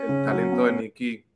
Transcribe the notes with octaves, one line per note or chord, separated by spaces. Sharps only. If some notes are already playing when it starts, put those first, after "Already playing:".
Already playing: C#4
C#3
F#3
B3